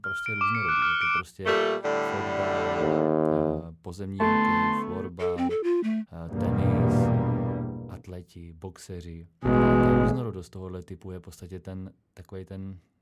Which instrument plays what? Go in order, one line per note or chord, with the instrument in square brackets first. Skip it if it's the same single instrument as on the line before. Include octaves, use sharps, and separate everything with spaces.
[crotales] F6
D7
D6
C#7
F#6
F6
D7
[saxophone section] A#2 G3 A3
A2 D3 G3
[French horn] D#2
[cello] D2 B3 [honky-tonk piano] A3 [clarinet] A5 [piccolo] C6
[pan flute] A4
C4
A4
F4
A3
[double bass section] A#1 E2 G2 B2 G3 A#3
[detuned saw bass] A1 [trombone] B2 [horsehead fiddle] G#3